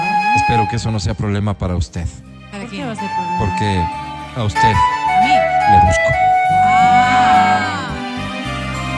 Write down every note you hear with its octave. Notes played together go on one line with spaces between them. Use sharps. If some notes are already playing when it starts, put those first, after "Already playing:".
Already playing: G#5
A5
A5
B5
A5
F#5
F#5
E5
F#5
G#5
E5
F#5